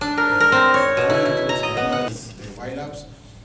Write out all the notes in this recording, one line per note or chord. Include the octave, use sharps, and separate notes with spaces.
D4
A#4
A#4
C4
C#5
B2
E4
E4
A#5
D#5
B3
F#5